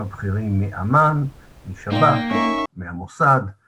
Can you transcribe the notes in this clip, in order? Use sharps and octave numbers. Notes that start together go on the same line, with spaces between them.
A#2 A#3 D#4 G5
C#4 D#4 A#4 E5 C#6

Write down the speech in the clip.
הבכירים מאמ"ן, משב"כ, מהמוסד,